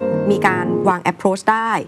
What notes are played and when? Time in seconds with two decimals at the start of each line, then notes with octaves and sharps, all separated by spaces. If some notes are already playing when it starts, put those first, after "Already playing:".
Already playing: G2 A#3 C5
0.11 D#3
0.29 G#3
0.47 A#2
0.66 G#3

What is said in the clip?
มีการวาง approach ได้